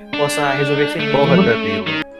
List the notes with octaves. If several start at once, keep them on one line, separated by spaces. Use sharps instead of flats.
D4
A3
D#3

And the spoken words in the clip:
possa resolver esse enigma. Porra, Danilo.